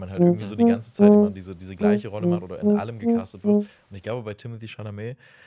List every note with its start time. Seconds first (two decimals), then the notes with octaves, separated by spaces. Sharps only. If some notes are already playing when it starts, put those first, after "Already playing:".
0.18 F3
0.59 A#3
1.00 G#3
1.82 G#3
2.22 F3
2.63 G#3
3.04 A#3
3.45 G#3